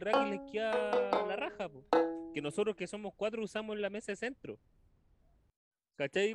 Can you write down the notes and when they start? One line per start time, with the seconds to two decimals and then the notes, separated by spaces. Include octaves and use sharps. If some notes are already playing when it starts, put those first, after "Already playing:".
0.13 C#4
0.73 B3
0.93 B3
1.13 G#3
1.93 E3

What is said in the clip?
rack y les queda la raja? po? Que nosotros que somos cuatro usamos la mesa de centro. ¿Cachai?